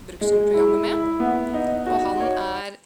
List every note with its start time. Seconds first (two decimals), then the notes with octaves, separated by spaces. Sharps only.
0.21 G#3
0.54 E4
0.87 E4
1.20 B3
1.54 D#4
1.86 F#4
2.20 C#5